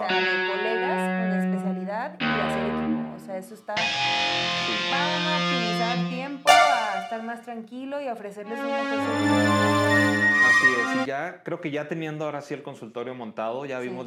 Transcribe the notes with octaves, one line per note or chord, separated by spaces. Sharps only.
F#3
D#2
F3 G#5
D5 F5 F#5
C#4
G#2 D4 A6
C6
A#6
C6 D6 D#6
C4 F5